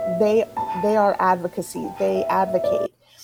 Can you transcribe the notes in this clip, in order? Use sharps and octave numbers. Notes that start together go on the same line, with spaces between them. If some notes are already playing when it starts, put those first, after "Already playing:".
Already playing: E5
A5
A5
G5
E5
E5
D5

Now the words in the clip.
they they are advocacy, they advocate,